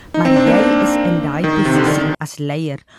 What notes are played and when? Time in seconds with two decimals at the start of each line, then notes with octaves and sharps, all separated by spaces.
0.14 D#4
0.25 C4
0.36 D4
0.47 A#3
1.44 D#3
1.65 C3
1.76 D3
1.86 D#3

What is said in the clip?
maar jy is in daai posisie as leier